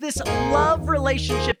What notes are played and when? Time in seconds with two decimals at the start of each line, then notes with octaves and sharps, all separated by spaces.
0.16 F2
0.25 G#2 F3 A#3 D#4 G#4
0.38 A#1 A#2
0.51 D#2 D#3
0.58 G#3
0.64 F2 F3
0.77 D#2 D#3
1.29 F3 A#3 G#4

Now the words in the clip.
this love relationship,